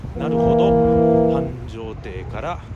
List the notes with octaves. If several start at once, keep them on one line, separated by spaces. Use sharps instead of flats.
E3 A#3